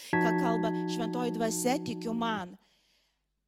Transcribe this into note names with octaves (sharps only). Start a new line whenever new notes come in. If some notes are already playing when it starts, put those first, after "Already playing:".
F3 D#4 F#4 A5 G#6 B6